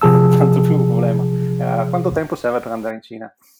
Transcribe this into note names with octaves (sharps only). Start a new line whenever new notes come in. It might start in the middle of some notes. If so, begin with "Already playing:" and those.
C3 F3 G#4 A5 E6